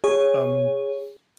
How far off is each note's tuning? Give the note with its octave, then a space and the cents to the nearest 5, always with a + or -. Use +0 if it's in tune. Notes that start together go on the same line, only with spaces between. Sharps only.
G#4 -20 C#5 +0